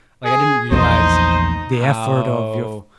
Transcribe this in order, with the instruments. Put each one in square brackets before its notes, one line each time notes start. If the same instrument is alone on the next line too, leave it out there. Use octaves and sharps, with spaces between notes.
[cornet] G#4
[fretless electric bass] A#1 E2 A3 [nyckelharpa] D#4 D#5 [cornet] C5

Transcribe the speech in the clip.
like I didn't realize The effort of your